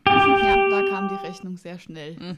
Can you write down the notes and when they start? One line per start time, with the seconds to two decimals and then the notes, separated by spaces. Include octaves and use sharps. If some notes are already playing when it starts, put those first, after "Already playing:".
0.07 G4